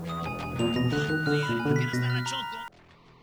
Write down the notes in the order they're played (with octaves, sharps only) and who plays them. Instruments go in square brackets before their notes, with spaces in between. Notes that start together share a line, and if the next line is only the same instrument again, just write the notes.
[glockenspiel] D#6
G#5
G#5
[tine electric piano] A#2 [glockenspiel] F7
[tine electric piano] B2 [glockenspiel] A#6
[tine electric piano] D3 [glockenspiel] F#6
[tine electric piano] D#3 [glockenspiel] F#6
[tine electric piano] D3 [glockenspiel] F6
[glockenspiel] B5
[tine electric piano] A#2
[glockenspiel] G#5
[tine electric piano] D3
B2
[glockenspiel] B6
[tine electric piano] B2 [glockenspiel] A#6
[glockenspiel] F6
A#5
A#5